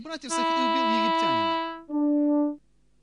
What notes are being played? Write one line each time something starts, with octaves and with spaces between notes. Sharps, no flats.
E4
D4